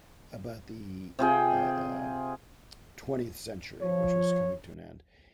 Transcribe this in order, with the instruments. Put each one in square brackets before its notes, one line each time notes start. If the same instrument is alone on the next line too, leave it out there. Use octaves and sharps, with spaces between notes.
[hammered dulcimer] C3 F4 G#4 G5
[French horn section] F3 [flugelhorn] C#5